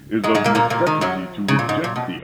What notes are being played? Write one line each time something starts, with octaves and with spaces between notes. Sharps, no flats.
G#2 G#3
G#2 G#3
A#2 A#3
A#2 A#3
A#2 A#3
D#3
F#2 F#3
C#3
A#2
G#2
A#2
B2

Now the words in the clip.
is of necessity to reject the